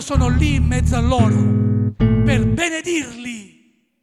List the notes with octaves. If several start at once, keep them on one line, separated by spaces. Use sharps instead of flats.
D1 D#2
G#2 B2 G#3
G#1 A#2 A3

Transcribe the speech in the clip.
sono lì in mezzo a loro per benedirli,